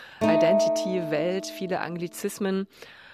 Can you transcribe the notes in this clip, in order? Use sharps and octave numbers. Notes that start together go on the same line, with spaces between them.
A3 D#4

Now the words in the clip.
Identity Welt, viele Anglizismen,